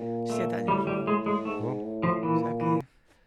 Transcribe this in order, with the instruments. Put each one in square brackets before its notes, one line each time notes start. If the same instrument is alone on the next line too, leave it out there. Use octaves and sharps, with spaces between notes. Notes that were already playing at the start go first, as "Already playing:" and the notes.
Already playing: [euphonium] A#2
[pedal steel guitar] A3
[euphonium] A2 [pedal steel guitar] G3
[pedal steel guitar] G3
G#3
G#3
[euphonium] G#2 [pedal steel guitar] A3
[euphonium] A2
[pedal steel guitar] F3
[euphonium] A#2 [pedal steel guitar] E3
[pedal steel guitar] E3